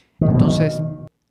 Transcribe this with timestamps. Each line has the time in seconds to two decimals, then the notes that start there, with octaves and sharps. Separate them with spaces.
0.21 D#3
0.28 G#2
0.34 B2
0.41 F#3
0.47 D#3